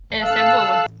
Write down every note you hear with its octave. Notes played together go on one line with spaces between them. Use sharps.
A4 F5 E6 F#6